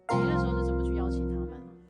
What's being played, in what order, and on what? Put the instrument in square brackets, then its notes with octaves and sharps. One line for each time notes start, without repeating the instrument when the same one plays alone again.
[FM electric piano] C2 F3 C4 F4 A#4 F5